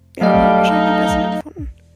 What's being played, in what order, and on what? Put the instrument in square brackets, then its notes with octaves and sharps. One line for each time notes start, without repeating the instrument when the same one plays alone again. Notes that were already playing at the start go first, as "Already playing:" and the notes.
[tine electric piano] F#3 A3 D#5 [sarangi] G3 [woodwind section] A4 F5
[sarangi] D#4